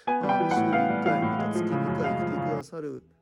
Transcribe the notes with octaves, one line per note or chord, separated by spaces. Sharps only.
B3 G#5
G3
G5
E3
F#5
A2
B3 F5
G3
E3 F5
A2
G#3
F3
C#3
F#2
G#3 F5
F3
C#3